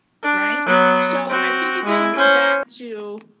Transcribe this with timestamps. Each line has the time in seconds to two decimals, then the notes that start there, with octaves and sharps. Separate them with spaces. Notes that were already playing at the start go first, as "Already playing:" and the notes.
0.23 D4
0.66 F#3 B3
1.30 C4 F#4
1.85 G#3 E4
2.15 C#4 C5